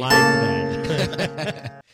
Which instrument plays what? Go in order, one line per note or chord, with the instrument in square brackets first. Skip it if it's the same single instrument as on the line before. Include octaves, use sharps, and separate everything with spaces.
[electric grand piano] A2 C#3 [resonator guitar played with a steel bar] A#3 A4 [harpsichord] A5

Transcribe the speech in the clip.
like that.